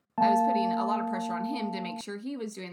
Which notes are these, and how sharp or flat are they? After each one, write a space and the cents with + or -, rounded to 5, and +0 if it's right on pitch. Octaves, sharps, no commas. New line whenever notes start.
A#3 -20 A5 -10